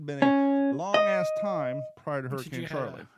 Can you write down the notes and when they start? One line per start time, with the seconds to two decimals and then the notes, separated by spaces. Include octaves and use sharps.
0.22 C#4
0.94 D#5